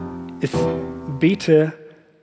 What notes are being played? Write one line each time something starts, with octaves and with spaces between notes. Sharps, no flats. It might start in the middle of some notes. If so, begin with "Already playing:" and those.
Already playing: F2 C3 F3
E2 C3 E3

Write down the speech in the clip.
ist Bete